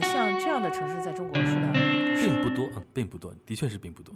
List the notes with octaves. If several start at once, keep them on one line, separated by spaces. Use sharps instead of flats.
F#4
B1 D3
C4 D4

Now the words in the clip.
像这样的城市，在中国数量并不是并不多，嗯，并不多，的确是并不多。